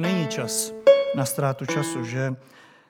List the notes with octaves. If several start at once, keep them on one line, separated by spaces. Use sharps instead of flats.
A3
C#5
E3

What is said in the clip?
není čas na ztrátu času, že